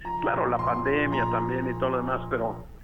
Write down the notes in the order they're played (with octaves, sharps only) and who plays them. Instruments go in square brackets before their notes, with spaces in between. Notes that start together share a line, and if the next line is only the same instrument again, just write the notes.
[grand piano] F3 A#5
A#1
A#2
A#1 C6
F3
A#1
A#2 A#5